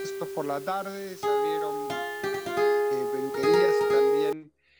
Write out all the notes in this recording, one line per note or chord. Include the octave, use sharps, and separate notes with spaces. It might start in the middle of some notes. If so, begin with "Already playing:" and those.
Already playing: G4
G#4
F4
G4
G4
F4
G#4
A#4
G#4
A#4
A#4
G#4